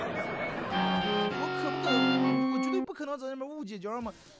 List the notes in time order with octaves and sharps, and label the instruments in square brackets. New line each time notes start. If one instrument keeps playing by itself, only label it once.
[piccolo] C#7
[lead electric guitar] F#2 [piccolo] G5
[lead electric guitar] F3 G#3
[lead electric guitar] C#3 F#4 [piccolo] F6
[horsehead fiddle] C4 [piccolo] F5
[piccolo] C#6